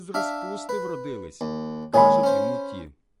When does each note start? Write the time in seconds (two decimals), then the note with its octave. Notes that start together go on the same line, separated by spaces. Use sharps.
0.14 D4 E5 F5
0.69 B4
1.41 D#2
1.94 D#2 G#3 G#4 C#5 G#5 B5
2.23 C#4 C5